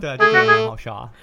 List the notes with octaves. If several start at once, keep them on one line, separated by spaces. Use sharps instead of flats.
A3 G#4
F#4
G#4